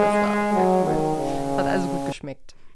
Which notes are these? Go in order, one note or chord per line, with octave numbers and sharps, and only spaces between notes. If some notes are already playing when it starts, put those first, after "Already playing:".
Already playing: G#3
F#3
D#3
C#3